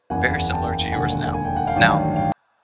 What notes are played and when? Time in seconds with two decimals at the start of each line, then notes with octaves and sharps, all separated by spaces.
0.10 F#1 E2 C#3 F#5 G#5
0.31 F#5 G#5
0.51 G5 A5
0.92 E1 D#2 D3 F#5 G#5
1.34 G#5
1.45 G5
1.56 F#5
1.67 F5 G5
1.74 A1 G2 D#3 F#3
2.16 F5 G5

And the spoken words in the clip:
very similar to yours now. Now,